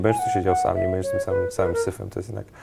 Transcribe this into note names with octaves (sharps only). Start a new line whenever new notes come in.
G#5
F#5
F#5
E5
C#5
B4
A#4
B4
A#4